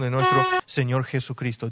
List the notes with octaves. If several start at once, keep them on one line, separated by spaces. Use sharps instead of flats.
F#4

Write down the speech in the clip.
de nuestro Señor Jesucristo.